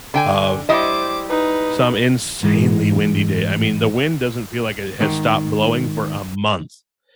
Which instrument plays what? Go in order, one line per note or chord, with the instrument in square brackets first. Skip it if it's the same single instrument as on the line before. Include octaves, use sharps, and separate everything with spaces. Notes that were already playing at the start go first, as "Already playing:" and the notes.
[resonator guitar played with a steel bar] D3 G5 G#5
[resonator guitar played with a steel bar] G3 E4 D#5 [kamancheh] C5 D6
[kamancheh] D#4 B4
[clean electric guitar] G#2 E3 G#3
[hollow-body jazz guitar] G#2 D#3